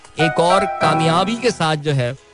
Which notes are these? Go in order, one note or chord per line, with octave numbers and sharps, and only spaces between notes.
D#5 F#5
E5 G5
E2 B2 F#3 B3 E5 G5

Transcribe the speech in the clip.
एक और कामयाबी के साथ जो है,